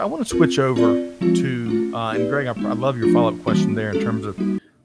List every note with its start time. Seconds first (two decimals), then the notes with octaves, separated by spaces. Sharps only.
0.31 C4 F4 A#4
0.76 C4 F4 A#4 D5
1.21 F3 G#3 C4 F4
1.66 A3 C#4 F4
2.11 B3 D#4 G4 B4 D5
2.56 G#3 B3 D#4
3.02 F3 A3 D4 F4
3.47 E3 G3 A#3 C#4 F#4
3.93 G#3 C#4 F#4 A4
4.38 G3 A#3 D#4 F#4